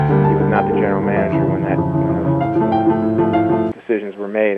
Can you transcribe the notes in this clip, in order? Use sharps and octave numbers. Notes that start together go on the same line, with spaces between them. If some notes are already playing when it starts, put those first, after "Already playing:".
Already playing: D2 G5
D3 G3 A#3
D2 A5
D3 G3 A#3
D2 G5
D3 G3 A#3
D2
D3 G3 A#3
F2 E5
C#3 E3
F2
E3
C#3
F2
C#3 E3
F2
C#3 E3
A2 F5
F3 A3
A2 G5
F3 A3
A2
F3 A3
A2 F5
F3 A3